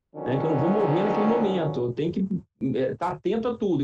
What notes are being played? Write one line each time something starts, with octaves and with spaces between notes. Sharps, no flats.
B2 D3 D#3 F3 F#3 C#4